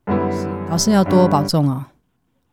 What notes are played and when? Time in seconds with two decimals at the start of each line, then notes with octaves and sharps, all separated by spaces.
0.07 F#2 D3 G3 B3 E4
1.06 G2 D3 G3 C#4